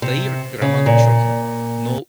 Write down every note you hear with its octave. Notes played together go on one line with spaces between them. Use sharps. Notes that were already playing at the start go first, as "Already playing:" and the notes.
C3
C#3
A#2